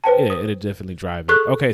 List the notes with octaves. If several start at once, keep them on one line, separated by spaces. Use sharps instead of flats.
B4 C5 G5 A5
D#6
G#4 A4 C#6 F#6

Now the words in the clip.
yeah, it'll definitely drive it. Okay,